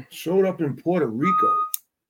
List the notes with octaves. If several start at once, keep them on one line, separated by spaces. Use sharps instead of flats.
D#6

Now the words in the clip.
Showed up in Puerto Rico.